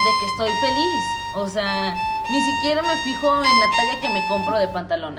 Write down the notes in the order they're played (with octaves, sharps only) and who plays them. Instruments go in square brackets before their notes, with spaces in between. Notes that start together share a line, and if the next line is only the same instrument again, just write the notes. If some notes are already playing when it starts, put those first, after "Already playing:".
Already playing: [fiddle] C6
A#5
A5
A5
A#5
A#5
C6
A#5
A5